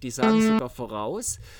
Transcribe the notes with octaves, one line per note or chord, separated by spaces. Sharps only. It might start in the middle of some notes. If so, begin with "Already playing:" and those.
A3